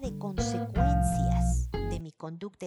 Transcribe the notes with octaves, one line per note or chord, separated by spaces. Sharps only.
D3 G3
A2 A#3 B3
C2 A2 F3 F5
B1
F#1 G#4